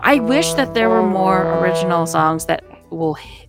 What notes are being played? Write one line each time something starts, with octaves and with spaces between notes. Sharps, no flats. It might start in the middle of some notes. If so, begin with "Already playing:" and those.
E3
F#3
E3